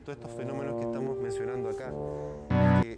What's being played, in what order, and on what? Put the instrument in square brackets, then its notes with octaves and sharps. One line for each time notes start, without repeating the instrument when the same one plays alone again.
[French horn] A#2
G4
D2
[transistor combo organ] F#2 B2 [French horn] D4